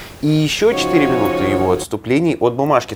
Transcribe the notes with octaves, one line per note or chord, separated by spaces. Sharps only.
C#3 F3 C#4 D#4 F#4